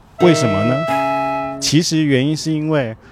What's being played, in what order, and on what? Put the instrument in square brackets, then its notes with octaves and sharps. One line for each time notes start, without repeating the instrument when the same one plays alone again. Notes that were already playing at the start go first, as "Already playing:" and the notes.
[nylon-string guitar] D#3 [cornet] E5
[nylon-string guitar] C#3 [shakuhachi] G#5